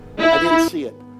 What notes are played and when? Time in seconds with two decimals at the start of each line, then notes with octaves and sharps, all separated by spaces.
0.20 E4